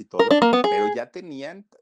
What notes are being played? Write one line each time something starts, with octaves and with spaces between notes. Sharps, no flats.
A#4
D4
A#3
B3
G#4